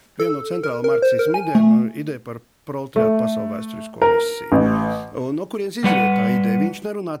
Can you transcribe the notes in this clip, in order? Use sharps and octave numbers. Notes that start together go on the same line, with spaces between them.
A4
A#4
A#4
C5
A#4
G#5
A3
A3
A#4
A1
G3 B4 F#5